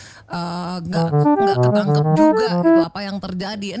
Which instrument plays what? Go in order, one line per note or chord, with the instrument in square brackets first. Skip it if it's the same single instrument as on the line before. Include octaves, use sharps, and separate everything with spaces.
[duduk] E3
D3
D4
G4
B2
G#3
D3
D#3
D#4
A4
F3
E4